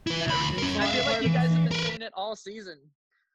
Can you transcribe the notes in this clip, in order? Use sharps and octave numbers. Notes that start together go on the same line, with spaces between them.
E4 B4
D2 B5
C#4 A#4
E5 F5
E3
A#4 B4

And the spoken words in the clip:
everything falling. I feel like you guys have been saying it all season.